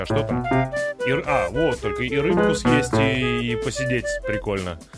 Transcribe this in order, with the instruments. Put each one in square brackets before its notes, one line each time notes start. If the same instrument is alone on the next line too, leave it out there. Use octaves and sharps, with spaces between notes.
[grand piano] A2
B2
[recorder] F5
[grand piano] C3
[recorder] D5
B4
C5
B4
G#4
A4
[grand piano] F3
[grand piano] G#3 [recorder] B4
[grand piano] B2 [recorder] B4
[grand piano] A2 [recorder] A4
[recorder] G#4
A4
D5
D5
C5